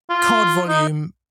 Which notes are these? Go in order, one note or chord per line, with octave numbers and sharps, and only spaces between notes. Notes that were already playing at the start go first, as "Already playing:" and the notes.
F4
D#4